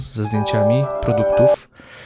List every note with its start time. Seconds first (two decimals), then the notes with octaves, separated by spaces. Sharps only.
0.24 G#5
0.34 G3 G5
0.50 G3
0.66 D4
0.83 D4 E5
0.95 D4 F5
1.08 F#5
1.16 G3 G5
1.32 D4 G#5